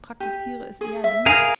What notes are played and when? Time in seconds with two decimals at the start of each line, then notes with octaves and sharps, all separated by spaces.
0.20 G4
0.81 G#4
1.04 E5
1.26 G#4 A#4 F5